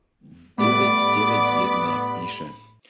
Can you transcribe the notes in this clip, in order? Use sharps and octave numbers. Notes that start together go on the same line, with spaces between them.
A2 G3 B3 D5 B5 D6